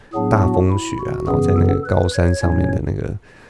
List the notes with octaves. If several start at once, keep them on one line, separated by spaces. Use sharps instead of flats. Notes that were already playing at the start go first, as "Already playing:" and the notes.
A2 F#3 B3 D4 G#4
F#4
E4
F#4
F#2 C#3 E3 B3 G#4
A4
B4
C#5
A2 F#3 C#4 C#5